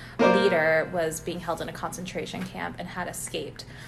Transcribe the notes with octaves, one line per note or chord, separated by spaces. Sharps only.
A#3 A#4 C5 D5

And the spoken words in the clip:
leader, was being held in a concentration camp and had escaped.